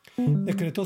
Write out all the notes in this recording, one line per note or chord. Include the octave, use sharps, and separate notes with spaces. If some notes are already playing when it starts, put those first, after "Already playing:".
B3
D3
G3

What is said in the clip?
Decretó